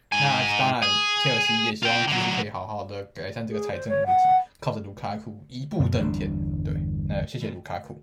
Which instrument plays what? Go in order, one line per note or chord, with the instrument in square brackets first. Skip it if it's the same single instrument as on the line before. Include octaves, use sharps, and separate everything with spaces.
[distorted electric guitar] G#2 G#5
G#4
F4 G5
D3 F#3
[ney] G#4
C5
C#5
F#5
[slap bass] F#2 B2
G1 E2 G3 D4